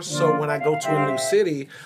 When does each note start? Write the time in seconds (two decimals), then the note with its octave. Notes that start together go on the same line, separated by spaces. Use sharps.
0.10 D3 F3 A#3 F4 D5
0.48 E5
0.60 F5
0.72 F5
0.84 D3 G3 C4 E5
0.96 F5
1.07 E5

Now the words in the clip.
Mm-hmm. So when I go to a new city,